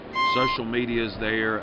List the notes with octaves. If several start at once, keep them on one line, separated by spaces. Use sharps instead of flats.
C6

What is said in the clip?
Social media is there.